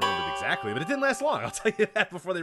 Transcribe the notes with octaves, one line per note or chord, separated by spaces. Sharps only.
G4 C#5 B5